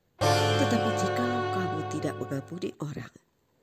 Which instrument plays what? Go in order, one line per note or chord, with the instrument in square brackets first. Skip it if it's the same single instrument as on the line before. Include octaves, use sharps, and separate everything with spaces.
[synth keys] G#2 D3 A4 [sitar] C4 D4 F4 [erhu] F#4